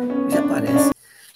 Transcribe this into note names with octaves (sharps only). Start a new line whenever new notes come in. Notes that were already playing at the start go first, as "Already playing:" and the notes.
Already playing: B3
C#4
D4
C#4
D4